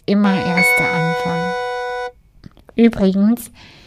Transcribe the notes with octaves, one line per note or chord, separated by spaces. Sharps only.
B4 F#5
C#7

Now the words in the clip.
immer erst der Anfang. Übrigens,